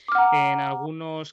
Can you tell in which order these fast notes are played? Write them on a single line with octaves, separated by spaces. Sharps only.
D6 F6 F#5 A#5